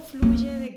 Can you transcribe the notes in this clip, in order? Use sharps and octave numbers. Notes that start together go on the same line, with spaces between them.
A#3